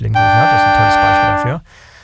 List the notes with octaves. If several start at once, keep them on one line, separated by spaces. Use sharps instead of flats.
D4 G5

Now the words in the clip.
Leben gerufen hat. Das ist ein tolles Beispiel dafür.